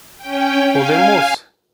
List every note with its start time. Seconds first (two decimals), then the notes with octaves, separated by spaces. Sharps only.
0.17 C#4 G5
0.69 F5 G#5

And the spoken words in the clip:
podemos